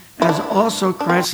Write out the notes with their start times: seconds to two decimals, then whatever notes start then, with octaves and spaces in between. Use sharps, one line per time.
0.22 E4
0.29 D4
1.00 D4
1.09 C4